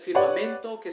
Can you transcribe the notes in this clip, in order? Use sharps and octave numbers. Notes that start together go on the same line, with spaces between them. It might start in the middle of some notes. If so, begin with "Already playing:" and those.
G4 B4 C#5 D5 F#5